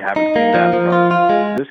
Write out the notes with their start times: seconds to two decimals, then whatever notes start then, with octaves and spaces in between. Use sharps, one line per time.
0.16 D#4
0.36 A#3
0.54 F3
0.73 F3
0.92 F4
1.11 F4
1.29 G#3